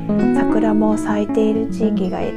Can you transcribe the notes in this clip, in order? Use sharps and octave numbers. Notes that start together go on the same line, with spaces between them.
G#3
B3
C#4
D#4
C#4
F#3
G#3
F#3